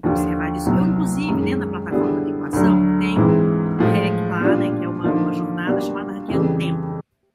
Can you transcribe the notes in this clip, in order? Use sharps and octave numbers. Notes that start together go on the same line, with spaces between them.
D#2 D3 F3
C2 B2 F#3 B3 E4
F#2 D#3 G#3
D3 G3 B3 E4 G#4
D2 D3 F#3
G#2 E3 G#3 C4 E4
A2 F3 G#3
A#2 G3 B3 D4 F4
D3 F3 A#3 D#4
B2 G3 A#3 D4 F#4
F2 C#3 E3 G3